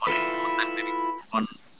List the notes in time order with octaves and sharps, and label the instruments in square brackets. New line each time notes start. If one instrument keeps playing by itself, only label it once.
[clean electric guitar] E4 F4 A4 B4